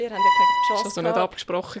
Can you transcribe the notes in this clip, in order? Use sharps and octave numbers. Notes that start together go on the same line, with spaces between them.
B5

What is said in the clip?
Ihr habt ja keine Chance Das war noch nicht abgesprochen.